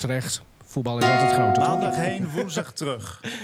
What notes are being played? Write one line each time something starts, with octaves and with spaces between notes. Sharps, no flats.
A3 B3 F4 F#4 D#5 F5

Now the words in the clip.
Terecht. Voetbal is altijd groter, Maandag toch? heen, woensdag terug.